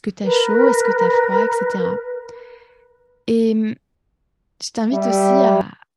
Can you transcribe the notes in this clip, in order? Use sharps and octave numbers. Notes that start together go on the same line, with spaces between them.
A#4 B4
G3 E5